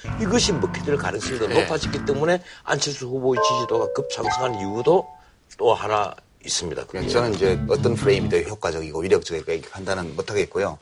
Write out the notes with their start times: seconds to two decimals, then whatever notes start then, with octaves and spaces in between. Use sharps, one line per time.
0.04 G1 A2
0.43 G1 F3
1.26 E2
1.83 A1 F#2
3.36 A4 C#5 D#5 A5 C6 G6
3.69 B4 C#5
4.24 F#5 G#5 A5 G6 C7
7.01 E1 E2 A#2
7.18 D#2
7.44 C#2 A2 A3
7.75 G#2 C#3
8.01 C3 B3 C#4
8.15 C#2 G#2